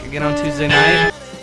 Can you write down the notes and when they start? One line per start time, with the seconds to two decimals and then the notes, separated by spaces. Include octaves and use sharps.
0.20 D4
0.69 E3 G#4 A6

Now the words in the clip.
again on Tuesday night.